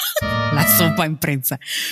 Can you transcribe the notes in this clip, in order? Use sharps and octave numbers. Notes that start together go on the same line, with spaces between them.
A2 A3 A#3 A#4 D5 D#5
G#2 E5